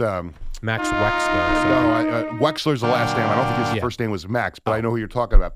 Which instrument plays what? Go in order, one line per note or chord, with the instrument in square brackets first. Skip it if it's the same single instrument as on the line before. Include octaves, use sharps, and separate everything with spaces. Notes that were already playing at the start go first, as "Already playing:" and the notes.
[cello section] D#4 [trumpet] F4
[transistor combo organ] A#2 D3 F#3 D4 F5 G5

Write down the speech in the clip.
Um, Max Wexler or something. No, uh, Wexler's the last name. I don't think his Yeah. Oh. first name was Max, but I know who you're talking about.